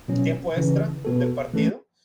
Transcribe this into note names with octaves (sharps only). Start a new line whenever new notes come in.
B2 F#3 C#4
C#3 E3 C#4
B2 B3 F#4 A4
E3 A3 C#4 A4